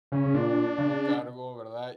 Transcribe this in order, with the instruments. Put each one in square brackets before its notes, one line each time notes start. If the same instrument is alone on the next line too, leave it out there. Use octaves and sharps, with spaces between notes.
[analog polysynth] C#3 [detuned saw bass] C#4
[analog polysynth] C#3
[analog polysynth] A#2 [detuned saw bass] D4
[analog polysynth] C#3